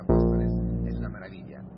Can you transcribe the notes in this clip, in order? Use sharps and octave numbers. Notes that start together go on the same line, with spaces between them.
A#1